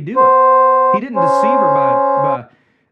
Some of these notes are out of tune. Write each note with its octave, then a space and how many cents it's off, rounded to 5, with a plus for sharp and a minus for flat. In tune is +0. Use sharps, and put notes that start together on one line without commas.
B3 +15 C5 +0
C#4 +0 C5 +0